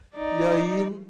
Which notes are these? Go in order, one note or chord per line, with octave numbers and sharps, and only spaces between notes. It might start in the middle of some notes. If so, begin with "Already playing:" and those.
D#4 D5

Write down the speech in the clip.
E aí,